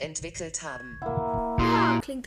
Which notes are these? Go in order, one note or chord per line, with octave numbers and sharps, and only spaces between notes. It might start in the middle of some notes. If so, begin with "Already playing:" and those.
C#6 G#6
A#3 E4 A#4 F#5
A#2 D#4 E4 F#4 G4 C6